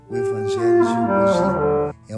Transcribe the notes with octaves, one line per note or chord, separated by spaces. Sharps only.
G4
G4
F4
A#3
G3
F3
G3
F3
D3